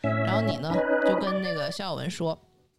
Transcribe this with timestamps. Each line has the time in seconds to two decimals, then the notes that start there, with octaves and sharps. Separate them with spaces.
0.04 A2 C#4 E5
0.70 C#4 D#4 B4
1.27 D5